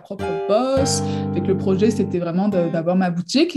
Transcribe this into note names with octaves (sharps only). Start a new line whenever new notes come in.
G4 D5 E5 F5 G#5
G2 D3 C4 A#4 E5 G5
G3 C4